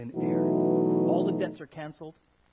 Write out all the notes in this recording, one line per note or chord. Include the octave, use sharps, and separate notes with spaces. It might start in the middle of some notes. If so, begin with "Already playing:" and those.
B2 E3 F#3 A3 D#4 F#4